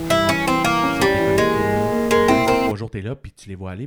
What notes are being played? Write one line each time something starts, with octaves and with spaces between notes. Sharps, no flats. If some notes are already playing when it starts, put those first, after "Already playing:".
Already playing: E3
G3 E4
E3 C#4
E3 C4
E3 A#3
C#4
G3 C#4
E3
G#3 A#3
A#3
A#3
A#3
G#3 A#4
C4 E4
C4 A#4